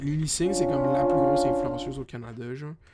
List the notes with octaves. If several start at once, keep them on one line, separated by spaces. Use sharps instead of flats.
C#4 D4 F4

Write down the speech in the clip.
Lily Singh, c'est comme la plus grosse influenceuse au Canada, genre.